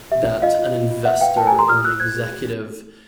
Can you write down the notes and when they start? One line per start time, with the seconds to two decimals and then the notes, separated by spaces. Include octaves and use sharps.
0.11 G4 E5
0.27 D4
0.42 F4 D#5 F5
0.59 F4
0.75 F4
0.90 F4
1.05 B4 E5 F#5
1.21 B4 F5 G5
1.37 A#4 G5 A5
1.47 G#5 A#5
1.52 G4
1.59 A#5 C6
1.68 F4 D#6 F6
1.84 F4 E6 F#6
2.00 C5 F#6 G#6
2.17 G#4
2.32 F#4